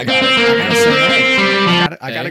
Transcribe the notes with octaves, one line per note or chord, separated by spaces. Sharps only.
C4
C4
A#3
A#3
C4
C4
G3
F3